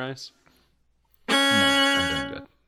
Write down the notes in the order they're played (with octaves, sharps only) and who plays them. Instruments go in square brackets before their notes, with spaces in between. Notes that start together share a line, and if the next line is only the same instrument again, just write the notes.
[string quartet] C#4 F#6 G#6